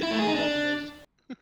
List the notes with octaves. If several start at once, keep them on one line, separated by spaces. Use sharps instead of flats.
E4
A3
G#4
D#4
D4